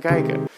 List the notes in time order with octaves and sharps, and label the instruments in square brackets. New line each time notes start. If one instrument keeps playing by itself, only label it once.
[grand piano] C3 D#3 G#3 G4